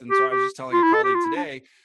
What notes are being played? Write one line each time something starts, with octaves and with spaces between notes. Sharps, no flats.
G4
G4
F4
E4
A4
G4
F4
E4
D4